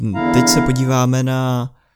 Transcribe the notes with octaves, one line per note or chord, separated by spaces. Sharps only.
E2 D3 E4 F5 A#5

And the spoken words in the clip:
teď se podíváme na